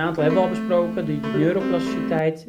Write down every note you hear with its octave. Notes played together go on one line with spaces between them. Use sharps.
C4
A3
A3
G3
C4
A3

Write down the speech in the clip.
aantal hebben we al besproken. Die, die neuroplasticiteit,